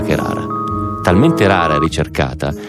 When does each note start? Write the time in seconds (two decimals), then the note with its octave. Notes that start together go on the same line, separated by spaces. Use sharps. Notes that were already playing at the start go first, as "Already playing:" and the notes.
Already playing: A2 G#3 D#4
0.20 C#6
0.50 D#6
1.11 A2 E3 A3 E4
1.59 C#6
1.71 D#6